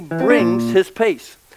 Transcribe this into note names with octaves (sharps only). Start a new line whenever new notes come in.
E3
C4
D4
A#2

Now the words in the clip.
brings His peace.